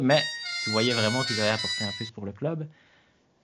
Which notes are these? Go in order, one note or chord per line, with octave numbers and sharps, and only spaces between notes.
A#5
F5
F#5
C4
B5